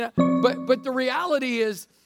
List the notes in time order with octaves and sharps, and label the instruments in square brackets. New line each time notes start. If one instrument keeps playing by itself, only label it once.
[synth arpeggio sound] F3 C4 D5 C#6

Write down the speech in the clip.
know. But but the reality is,